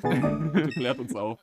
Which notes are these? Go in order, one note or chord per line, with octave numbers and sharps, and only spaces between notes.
B2 D#3 B3 G#4 A6
G#1 D#3 A3 D4 D6 D#6
A#6 E7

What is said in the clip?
bitte klärt uns auf.